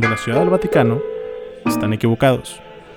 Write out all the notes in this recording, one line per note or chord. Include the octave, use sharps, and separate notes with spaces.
D6 D#6 F#6 G#6 C7 D7
G#4 A4 G#5
G#4 A4 B4 C#5
A#2 D#4 D6 D#7